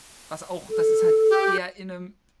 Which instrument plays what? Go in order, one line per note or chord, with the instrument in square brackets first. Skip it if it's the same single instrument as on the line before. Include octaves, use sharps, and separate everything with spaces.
[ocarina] A4
[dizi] G4